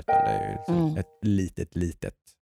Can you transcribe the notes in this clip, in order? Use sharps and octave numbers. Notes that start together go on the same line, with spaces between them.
A#4 D#5 G5